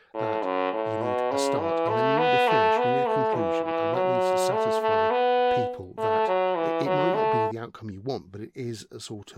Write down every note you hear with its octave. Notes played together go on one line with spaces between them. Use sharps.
A2
F#2
A2
B2
C#3
E3
A3
B3
A3
B3
A3
E3
E3
F#3
A3
A3
B3
A3
F#3
E3
F#3
A3